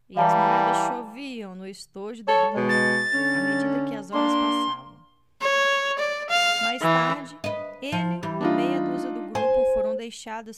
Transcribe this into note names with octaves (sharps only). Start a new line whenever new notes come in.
E3 G3 F5 A5 A#5
A4 C#5
B2 G#3
A6
D3 C#4
A#3 D4 C6
C#5
D5
F5
E3
B4 D#5
F3
E3 G3
D4 D#4 F4
C5 G#5